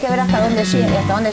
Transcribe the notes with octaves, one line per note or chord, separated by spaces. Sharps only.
F#3
A#1 A#2 F#3
G3
F#3
G3
F#3
A1 G2 D3 G3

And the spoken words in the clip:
que ver hasta dónde, Sí. llega, hasta dónde